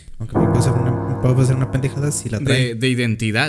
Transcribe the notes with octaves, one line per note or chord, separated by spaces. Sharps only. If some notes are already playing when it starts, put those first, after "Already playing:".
G#1 C#2 E3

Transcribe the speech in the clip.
Aunque puede ser una, puede ser una pendejada si la trae. De, de identidad.